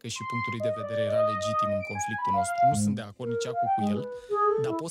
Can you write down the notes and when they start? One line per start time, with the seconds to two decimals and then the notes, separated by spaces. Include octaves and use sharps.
0.16 C6
0.60 D#5
0.79 D5
1.07 D#5
1.80 D7
1.95 G#5
2.18 B5
2.33 F5
2.72 G#2
3.22 A#4
3.53 F5
3.64 G5
3.78 G#3
3.94 B4
4.29 G#4
4.48 A4
4.67 E4